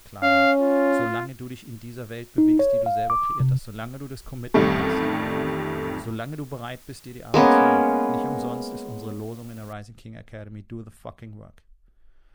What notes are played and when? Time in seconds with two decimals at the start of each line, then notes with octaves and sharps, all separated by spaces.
0.23 C#4 F5
0.60 F4
2.38 D#4
2.59 C#5
2.86 F5
3.10 D6
3.40 C3
4.54 A1 F2 D#3 G3 A3
7.34 G#3 A#3 B3 C#4